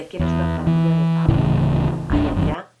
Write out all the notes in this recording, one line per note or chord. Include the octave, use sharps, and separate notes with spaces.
E2
E3
D1 A2 C#3 E3
D1 G#1 D4
G1 F#2 D#3